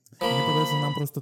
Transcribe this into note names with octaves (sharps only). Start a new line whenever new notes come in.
F3 A#3 B5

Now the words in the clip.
мне падаецца нам просто